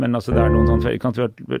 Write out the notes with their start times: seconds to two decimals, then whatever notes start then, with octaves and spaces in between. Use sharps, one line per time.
0.32 D2 F4